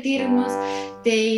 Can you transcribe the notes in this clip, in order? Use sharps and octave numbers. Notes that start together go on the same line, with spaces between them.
G2